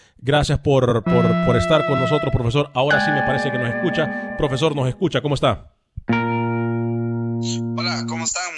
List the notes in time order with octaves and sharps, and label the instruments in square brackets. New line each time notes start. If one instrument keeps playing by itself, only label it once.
[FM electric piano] F3 [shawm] E5
[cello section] B2 G#3 A#3 [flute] D5 [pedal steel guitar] G5 G#5 [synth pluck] F#6
[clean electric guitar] A#2 A#4